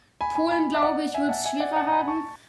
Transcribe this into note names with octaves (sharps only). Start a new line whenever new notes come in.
G#5 B5
G#5 B5
G#5 B5
E5
D5 F#5
E5 G#5
F#5 A5
E5 G#5
D5 F#5
F#5 A5
G#5 B5
A5 C#6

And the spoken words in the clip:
Polen, glaube ich, wird es schwerer haben.